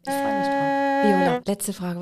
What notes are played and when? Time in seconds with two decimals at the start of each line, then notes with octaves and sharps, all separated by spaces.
0.07 C#4
1.28 B3